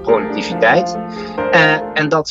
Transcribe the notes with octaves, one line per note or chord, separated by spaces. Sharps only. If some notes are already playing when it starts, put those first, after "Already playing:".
Already playing: F3 G4
A3 G#4 A#4
D4
F3
F4
A3
G#4
D4 A#4 C5
F4
A3